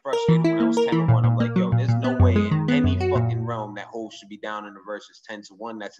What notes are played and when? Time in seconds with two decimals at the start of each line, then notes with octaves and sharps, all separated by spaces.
0.13 A#4
0.28 E3
0.44 E4
0.60 A#3
0.77 A#4
0.92 E3
1.08 A#2
1.24 A#2
1.40 A#3
1.56 F#3
1.72 A#2
1.88 A#2
2.04 B3
2.20 F#2
2.36 G#3
2.51 D#3
2.68 B3
2.84 F#2
3.01 F#4
3.15 A#2